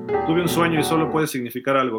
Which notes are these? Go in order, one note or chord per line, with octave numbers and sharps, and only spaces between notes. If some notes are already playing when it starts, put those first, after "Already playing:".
Already playing: B2 F#3 A3
G#4
E2 G4
B2 F#3 A3
E2 F#4
A3